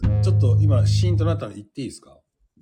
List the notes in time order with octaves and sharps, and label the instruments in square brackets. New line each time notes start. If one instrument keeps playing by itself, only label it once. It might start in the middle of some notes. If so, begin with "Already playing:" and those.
[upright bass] D#2 G#2